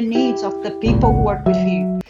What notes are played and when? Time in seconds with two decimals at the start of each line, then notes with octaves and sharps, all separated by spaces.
0.15 E4 G4
0.86 G#1 C#2 A#2
1.03 F#5
1.46 F#3 E5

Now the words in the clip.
needs of the people who work with you.